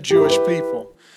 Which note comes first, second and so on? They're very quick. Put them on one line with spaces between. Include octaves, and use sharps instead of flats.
G4 E4 A#4 G5 B4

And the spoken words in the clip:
Jewish people.